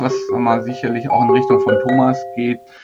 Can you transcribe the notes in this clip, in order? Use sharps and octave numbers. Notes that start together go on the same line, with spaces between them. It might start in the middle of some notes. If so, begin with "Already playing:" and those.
G4
G4
C5
F5
F5
G#5
G4
G4
C5
F5
F5